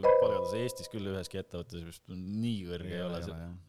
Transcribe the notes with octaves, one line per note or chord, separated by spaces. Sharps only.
B4 C5 D#5 B5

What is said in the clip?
palgatase Eestis küll üheski ettevõttes vist nii kõrge ei, ei ole, ole,